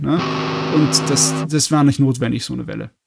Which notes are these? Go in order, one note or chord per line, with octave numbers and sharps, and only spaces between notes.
D#3 C4 F#4 G4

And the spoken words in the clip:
Ne? Und das, das war nicht notwendig, so eine Welle.